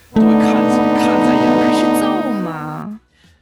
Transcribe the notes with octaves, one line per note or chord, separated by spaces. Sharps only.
D3 A3 B3 D#4